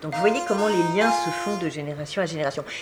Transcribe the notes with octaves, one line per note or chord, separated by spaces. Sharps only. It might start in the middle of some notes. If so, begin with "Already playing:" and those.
D#4 F5
F4
F4
F4
D#4
F4 F5 G#5